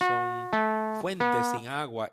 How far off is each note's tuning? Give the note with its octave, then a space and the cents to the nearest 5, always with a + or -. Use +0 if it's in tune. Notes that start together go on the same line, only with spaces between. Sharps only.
F#4 -35
A3 -20
B3 -35